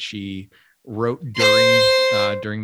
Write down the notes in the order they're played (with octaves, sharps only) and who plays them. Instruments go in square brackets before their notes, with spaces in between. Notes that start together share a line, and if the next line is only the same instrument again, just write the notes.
[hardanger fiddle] C5 C6